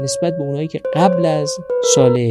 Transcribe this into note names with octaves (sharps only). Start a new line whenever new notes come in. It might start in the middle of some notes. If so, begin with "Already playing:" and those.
Already playing: C#5
C5
C#5
C5
C5
B4
A#4
A#4